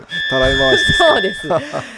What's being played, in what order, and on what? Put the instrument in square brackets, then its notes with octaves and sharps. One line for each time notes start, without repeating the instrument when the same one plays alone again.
[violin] G#6 A6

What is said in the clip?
たらい回し そうです。